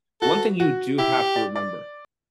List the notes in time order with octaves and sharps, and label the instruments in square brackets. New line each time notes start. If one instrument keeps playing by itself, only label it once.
[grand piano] F#4 [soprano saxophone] A4
[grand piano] F#4
[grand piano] E4 [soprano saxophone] G4
[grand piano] D5
D5